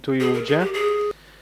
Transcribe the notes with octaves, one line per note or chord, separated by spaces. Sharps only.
G#4
A#4
G#4
G4
G#4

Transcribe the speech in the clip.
tu i ówdzie.